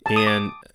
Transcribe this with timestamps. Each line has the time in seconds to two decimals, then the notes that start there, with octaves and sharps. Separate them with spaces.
0.06 A5
0.16 D#6
0.27 D6